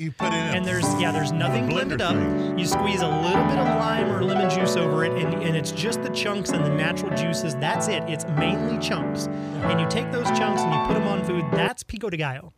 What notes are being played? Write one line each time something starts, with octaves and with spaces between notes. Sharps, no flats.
F#2 E3 A3 A5 C#6
G2 D3 G3 G5 B5
F#5
E5 G5
B2 A3 E5 G5
G2 D3 F#3 A3
E2 B2 G3 G5 B5
F#5
G5
A5
E2 D3 A3 G5 B5
F#5
E5 G5
B2 G3
E5
F#5
C#5 E5
B2 F#3 A3 B4 D5
C#5
B4
G2 E3 G3
B2 A3 B4
F#2 D3 F#3 A3 C#5
D5
C#5
B2 A3 C#5 E5
A5
A2 E3 A3 E5 G5
E2 D3 F#3 A3 E5 G5
G2 D3 A3
A2 E3 A3 C#5 E5
B2 A3 G5 B5
G5 B5
F#5 A5
A5 C#6
F#2 E3 A3
E3 G3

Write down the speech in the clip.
you put it in and there's yeah, there's of the nothing blended up. things. Mm-hmm. You squeeze a little bit of lime or lemon juice over it, and and it's just the chunks and the natural juices. That's it. It's mainly chunks. Yeah. And you take those chunks and you put them on food. That's pico de gallo.